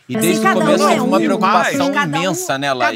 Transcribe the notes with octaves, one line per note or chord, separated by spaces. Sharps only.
A3
C#4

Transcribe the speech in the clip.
E Assim, desde o cada começo um é uma um. preocupação Cada um- imensa, né, Laís?